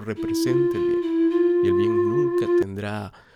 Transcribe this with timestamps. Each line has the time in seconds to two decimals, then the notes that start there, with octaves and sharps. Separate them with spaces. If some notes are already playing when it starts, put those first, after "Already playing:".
0.16 E4
0.44 F4
0.73 F4
1.01 E4
1.29 F4
2.43 F4